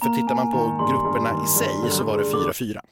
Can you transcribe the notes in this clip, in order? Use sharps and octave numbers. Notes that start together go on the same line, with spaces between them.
A#3 A#5
A#3 G#5
D#3 A#5
G2 C6
G2
D#3
G2
D3
G#3
D3 D6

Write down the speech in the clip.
För tittar man på grupperna i sig så var det 4-4.